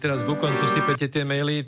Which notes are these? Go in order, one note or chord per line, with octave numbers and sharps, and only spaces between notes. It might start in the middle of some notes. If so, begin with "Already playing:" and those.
G3 B3 D4
F#3 G3 A#3 C#4 G4